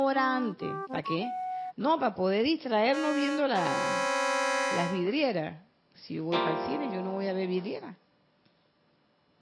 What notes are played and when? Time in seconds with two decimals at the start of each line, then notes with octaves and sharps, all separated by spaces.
0.10 D4
0.59 G4
0.88 C4
1.04 C#6
1.20 F#5
2.92 C#4
3.55 C4 C#4 B5
6.32 F3 G3 A#3 E4 F4 G4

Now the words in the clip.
hora antes. ¿Para qué? No, para poder distraernos viendo la, las vidrieras. Si yo voy para el cine, yo no voy a ver vidrieras.